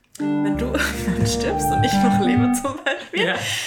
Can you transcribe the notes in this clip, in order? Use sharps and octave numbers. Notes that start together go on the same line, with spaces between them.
D3 G3 D4
C#2
A#2 A#3
D3 G5
G3
B3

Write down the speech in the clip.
wenn du stirbst und ich noch lebe zum Beispiel, ja.